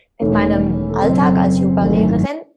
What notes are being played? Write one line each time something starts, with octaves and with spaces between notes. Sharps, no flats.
E1 E2 D#3 A3 C#4 C#5
A4
F#2 C#3 E3 C4 C5
G#1 F#2 E3 A3